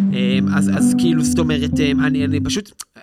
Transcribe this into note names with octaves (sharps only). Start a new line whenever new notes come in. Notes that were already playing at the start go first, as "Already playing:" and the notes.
Already playing: G3
D3
G2
G2
D3 B3
D3
E2
E2
D3 C4
D3
G2